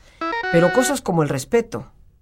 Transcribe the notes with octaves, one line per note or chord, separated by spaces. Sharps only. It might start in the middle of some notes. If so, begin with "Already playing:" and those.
E4
A#4
F#4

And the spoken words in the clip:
Pero cosas como el respeto